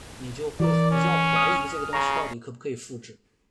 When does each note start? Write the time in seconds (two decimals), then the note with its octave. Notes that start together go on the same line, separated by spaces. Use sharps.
0.60 E3 A#4 D5
0.92 C#4
1.36 D#6 F6
1.93 C#3 A#5 C#6